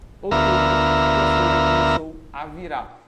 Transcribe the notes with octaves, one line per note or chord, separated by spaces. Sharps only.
D2 B3 F4 A#4 E5 A#5